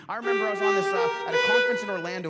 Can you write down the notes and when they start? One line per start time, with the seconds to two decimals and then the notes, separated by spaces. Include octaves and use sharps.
0.23 G4
0.60 G4
0.95 A#4
1.31 B4